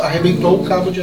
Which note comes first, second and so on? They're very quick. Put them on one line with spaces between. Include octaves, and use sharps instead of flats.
A#2 F3 D3 A3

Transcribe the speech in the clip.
arrebentou o cabo de